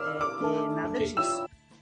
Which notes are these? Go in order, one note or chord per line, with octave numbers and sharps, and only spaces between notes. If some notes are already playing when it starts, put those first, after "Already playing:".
Already playing: A#4 D5 F5 D6 E6 F6
D6
A3 D4 A4 E5 A5
F4 C#5 E5 G5 E6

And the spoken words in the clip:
É, é nada okay. disso.